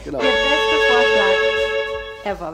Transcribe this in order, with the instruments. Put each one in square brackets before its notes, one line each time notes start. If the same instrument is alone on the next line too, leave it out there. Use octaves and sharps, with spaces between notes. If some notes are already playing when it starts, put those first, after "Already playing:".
[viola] A4 C#5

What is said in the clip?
Genau. Der beste Vorschlag ever.